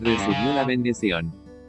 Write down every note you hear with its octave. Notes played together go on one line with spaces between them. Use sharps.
A#2
G2
C#3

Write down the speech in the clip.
recibió la bendición.